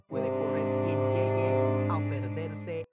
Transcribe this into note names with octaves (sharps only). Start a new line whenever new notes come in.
G#2 C3 G#3 D4